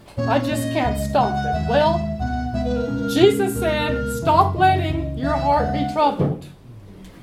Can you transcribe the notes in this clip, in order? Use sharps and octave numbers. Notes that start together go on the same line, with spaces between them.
A#2 A#3 C#4 C#5
A#2 A#3 C#4 D#5
C#2 C#3 G#3
C#2 C#3 G#3 F#5
F#5
D#2 D#3 G#3 E5
D#2 D#3 G#3
C#2 B2 G#3 B3 F#5
C#2 B2 G#3 B3 E5
B4
A#4
B2 G#3 C#4
B2 G#3 C#4
C#2 B2 G#3 A#4
C#2 B2 G#3 A#4
F#2 C#3 E3 E5
F#2 C#3 E3 D#5
C#2 C#3 E3
C#2 C#3 E3 E5
D#2 C#3 G#3 F#5